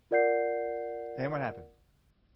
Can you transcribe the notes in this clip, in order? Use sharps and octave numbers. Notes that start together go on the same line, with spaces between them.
F4 A#4 D5 F#5 G6 C7